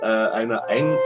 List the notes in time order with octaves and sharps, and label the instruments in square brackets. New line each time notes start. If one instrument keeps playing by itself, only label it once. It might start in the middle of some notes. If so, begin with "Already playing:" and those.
Already playing: [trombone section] A4
C3 F3 C5